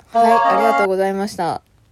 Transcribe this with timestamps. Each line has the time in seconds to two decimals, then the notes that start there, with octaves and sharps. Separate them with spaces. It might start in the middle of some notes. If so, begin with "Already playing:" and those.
0.15 A#3
0.30 C#5
0.44 C#4 D#5
0.60 F5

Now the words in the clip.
はい、ありがとうございました。